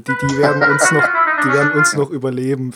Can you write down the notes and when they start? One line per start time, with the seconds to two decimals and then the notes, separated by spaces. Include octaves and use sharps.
0.09 B4
0.23 B4
0.46 C5
0.61 A#4
0.69 B4
0.84 F#4
0.99 F4
1.14 E4
1.26 D#4
1.37 D4
1.49 C#4
1.60 D4
1.77 F4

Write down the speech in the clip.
Die, die werden uns noch die werden uns noch überleben.